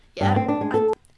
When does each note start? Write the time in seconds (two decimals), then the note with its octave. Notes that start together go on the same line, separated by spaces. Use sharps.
0.21 G2
0.36 C4
0.48 D4
0.61 G#3
0.74 A4